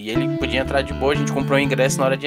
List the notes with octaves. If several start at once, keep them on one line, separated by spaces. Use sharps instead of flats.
D3 E4
D2
D2
D2
D3 A3
D3
D3
F3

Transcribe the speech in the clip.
E ele podia entrar de boa, a gente comprou o um ingresso na hora de